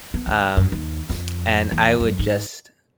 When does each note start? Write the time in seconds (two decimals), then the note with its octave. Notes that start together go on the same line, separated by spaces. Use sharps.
0.14 B3
0.27 D2
0.57 F#2
0.72 D#2
1.10 F2
1.72 E2
2.00 F#2
2.19 G#2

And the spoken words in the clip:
Um, and I would just